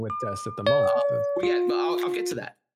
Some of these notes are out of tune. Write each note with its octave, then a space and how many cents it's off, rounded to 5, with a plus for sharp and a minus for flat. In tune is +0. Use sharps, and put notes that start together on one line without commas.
D6 +40
C#5 +45
F4 +30